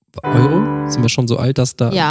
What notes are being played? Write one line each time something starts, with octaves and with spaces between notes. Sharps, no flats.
D2 D3 G3 B4